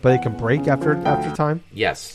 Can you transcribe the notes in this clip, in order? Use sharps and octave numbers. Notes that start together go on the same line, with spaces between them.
E2 F#5
E2
C#3
F3
D2 G5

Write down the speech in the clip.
but it can break after after time Yes.